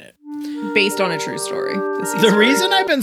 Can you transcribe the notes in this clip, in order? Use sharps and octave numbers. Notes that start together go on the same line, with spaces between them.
D4
A#4
G3
G4
D4
A#4
G3